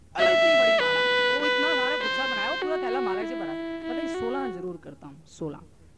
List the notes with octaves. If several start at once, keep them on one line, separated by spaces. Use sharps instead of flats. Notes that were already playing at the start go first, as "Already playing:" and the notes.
E5
B4
B4
C5
F#4
E4
E4
F#4